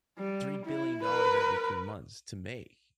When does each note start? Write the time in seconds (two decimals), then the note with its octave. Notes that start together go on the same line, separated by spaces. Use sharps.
0.19 G3
0.65 E4
1.03 A#4 B4